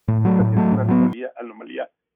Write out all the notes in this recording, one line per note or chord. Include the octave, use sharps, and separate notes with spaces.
A2
F#3 A3
A2
F#3 A3
A2
F#3 B3